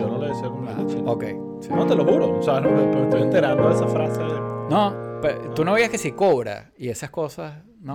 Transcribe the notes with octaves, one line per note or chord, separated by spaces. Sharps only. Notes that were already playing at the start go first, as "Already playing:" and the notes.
Already playing: A#2 G3 A#3 G#5
A#5
D3 G3 A#3
D3 F3 A#3 G#5
C5
A#4
D#3 G#3 C5
C5
D5
A#2 G#3 C5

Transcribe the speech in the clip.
yo no le decía como Ah, chino. Ok, sí. No, te lo juro. O sea, me, me estoy enterando de esa frase. No, pero tú no veías que si cobra y esas cosas, ¿no?